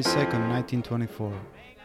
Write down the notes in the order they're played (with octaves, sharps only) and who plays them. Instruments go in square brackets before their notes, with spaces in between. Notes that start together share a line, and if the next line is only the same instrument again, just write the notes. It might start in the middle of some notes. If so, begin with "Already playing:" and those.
[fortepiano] F2 E3 F3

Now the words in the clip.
2, 1924.